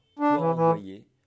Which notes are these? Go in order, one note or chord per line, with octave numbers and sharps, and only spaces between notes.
D4
E3
E3